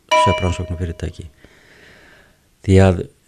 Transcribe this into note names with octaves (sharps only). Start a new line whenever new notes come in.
D#5 B5 D7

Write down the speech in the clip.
svefbransóknarfyrirtæki því að